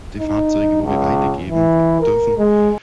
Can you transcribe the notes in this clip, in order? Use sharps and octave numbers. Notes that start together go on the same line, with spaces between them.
D#4
C#2
E3
A#4
G#3